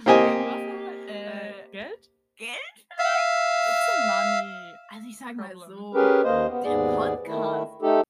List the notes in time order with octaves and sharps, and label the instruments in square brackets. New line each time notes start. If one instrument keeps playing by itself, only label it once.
[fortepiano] A#3 C4 G4 D#5 G#5
[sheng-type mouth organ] E5 F5
[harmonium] C#4 G4 G#4 A#4 B4
D#2 A#3 C5 D#5
B3
D#2 G#2 B3 G#4 D5
D#3 A3 E4
A3 D#4 G4 A4